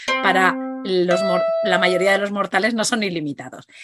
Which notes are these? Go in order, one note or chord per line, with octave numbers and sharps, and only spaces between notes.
C4
E5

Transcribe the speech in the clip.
para la mayoría de los mortales no son ilimitados.